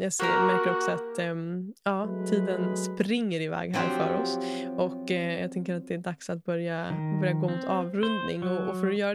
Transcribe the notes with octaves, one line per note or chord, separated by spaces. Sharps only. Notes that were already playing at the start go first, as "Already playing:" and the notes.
A#3 F#4 G4 A#4
F#3 G#3 A3 B4
F3 F#3 C4 F4 G4
D#3
C4
C5
F#3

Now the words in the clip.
jag ser, märker också att ehm, ja, tiden springer iväg här för oss. Och eh, jag tänker att det är dags att börja, börja gå mot avrundning. Och, och för att göra